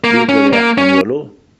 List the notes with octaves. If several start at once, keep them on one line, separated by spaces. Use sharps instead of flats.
A#3
C#4
A#3
C#4